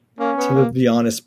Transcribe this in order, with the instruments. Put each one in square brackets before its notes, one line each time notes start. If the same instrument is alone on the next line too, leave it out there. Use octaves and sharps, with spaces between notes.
[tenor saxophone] A#3 [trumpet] C#4
[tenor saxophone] B3
A#3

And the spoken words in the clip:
to be honest.